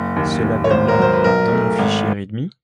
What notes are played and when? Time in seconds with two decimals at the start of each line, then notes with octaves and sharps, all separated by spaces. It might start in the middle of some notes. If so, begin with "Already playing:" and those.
Already playing: F#1
0.16 D#2
0.43 D#2
0.64 C#5
0.70 G#1 C5
0.88 A#4
0.98 F#3 C5
1.13 B4
1.24 B1 A#4
1.52 A3
1.79 G#1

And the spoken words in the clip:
ce label-là dans mon fichier README.